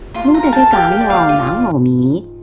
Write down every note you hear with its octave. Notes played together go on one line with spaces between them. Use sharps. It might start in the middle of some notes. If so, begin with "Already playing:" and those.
F4 C6
A#5
A#4
A5
G4 F5
G5
D5
F5
F4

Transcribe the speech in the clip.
路得的家娘拿俄米